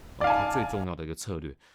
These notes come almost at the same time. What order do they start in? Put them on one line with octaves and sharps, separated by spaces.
D5 F5 G#5 A5